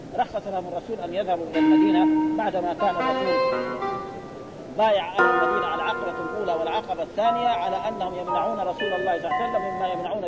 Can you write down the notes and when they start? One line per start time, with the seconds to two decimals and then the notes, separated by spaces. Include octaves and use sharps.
1.54 D#4
2.78 F4
3.00 C4
3.26 C5
3.52 B2
3.80 G4
5.18 B3 F4 A#4
7.25 F5 B5 E6
8.27 D5 G#5 A#5 D#6
8.79 G4 D5 A6 D#7 F#7
9.31 F#5 C6 A#6 B6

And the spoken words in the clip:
رخص لهم الرسول أن يذهبوا إلى المدينة بعدما كان الرسول بايع أهل المدينة العقبة الأولى والعقبة الثانية على أنهم يمنعون رسول الله صلى الله عليه وسلم مما يمنعون